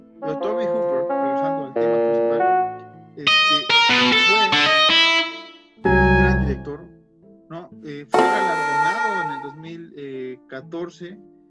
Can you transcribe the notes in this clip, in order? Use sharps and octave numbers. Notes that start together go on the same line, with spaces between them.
C#4
F3
C#4
A#2
F#4
D#5
A#4
B2
A4
D3
D#5
E4
C2 F#3 G#5
C4 F#4 A4 A#4 A5